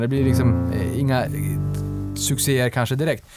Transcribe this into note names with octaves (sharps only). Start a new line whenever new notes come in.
F2 A#2
G1 D3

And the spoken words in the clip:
Det blir liksom eh, inga succéer kanske direkt.